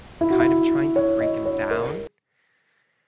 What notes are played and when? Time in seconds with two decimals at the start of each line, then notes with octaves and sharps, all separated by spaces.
0.21 E4
0.30 F#4
0.40 E4
0.96 C#5
1.21 D#5
1.46 C#5
1.71 A#4